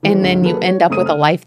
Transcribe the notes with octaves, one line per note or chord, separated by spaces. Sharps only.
E3 G#3 C5
D2 G#2 G#3
F#3 A#3 G#4 A4 B4
C#5
F#1 A3 C4 D#6 D#7
F6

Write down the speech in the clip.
and then you end up with a life